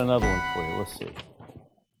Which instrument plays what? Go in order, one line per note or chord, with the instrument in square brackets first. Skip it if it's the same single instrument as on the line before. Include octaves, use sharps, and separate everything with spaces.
[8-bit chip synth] G#1 B6 [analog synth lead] F#5 [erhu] B5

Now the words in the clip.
another one for you. Let's see.